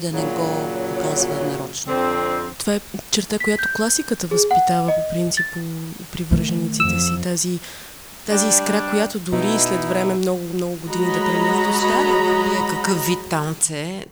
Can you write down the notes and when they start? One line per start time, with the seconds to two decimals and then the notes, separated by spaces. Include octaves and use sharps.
0.13 A#2 C#3 F#3
1.88 F2 D3 C4
3.40 B6
3.59 G6
4.31 G#4
4.51 F#5
4.88 D#5
5.37 A6
6.31 D#3 A3
6.80 F2 E6
8.30 G3 D4
9.33 B2 D#4 E4
10.88 F#3 G#3 F#4 D#5 A#5 B5